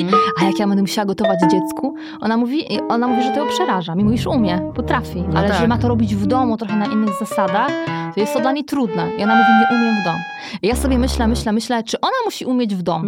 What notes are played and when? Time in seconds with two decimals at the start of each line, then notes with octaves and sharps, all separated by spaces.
0.13 A4
0.41 E4
1.24 E5
1.42 D#4
2.73 D#4 G#4
3.07 A3 G#4 G5
3.41 B4
3.97 F#1 C2
4.40 D#4
4.74 D#2 D#3
5.13 E2 G3
5.65 D2 G#2
6.22 D4
6.69 F3
6.85 C#4
7.07 C#5
7.31 D5
7.48 F#3
7.68 E4
7.87 E3
8.20 D4
8.38 D#4
8.87 A4
9.26 F5 G5
9.73 G#5
10.72 C#2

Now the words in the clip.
Mhm. A jak ja będę musiała gotować dziecku, ona mówi, ona mówi, że to ją przeraża. Mimo iż umie, potrafi, No ale tak. że ma to robić w domu, trochę na innych zasadach, to jest to dla niej trudne. I ona mówi, nie umiem w dom. I ja sobie myślę, myślę, myślę, czy ona musi umieć w dom.